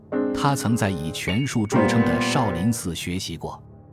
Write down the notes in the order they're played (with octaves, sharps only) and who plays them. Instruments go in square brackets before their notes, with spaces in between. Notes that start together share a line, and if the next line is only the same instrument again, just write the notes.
[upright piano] G#3 C4 D4
C#7 F7
[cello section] A#2 B3 [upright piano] G3 A#3 C5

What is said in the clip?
他曾在以拳术著称的少林寺学习过，